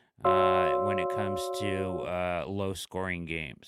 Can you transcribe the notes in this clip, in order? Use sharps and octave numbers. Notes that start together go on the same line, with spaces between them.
F#4 C#5 D5 F5 C6 E6